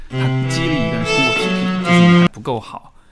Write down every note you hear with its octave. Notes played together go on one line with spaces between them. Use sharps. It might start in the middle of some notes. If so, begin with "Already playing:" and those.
C3
E3
A4
F#3
F3